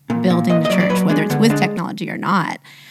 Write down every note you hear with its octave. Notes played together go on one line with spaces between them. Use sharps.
A#2
A#2
A#2 D#5
D#5
F#3 D5
D5
F#3 B4
G#3 D4
D3 B3
G#3 D4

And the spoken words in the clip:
building the church, whether it's with technology or not,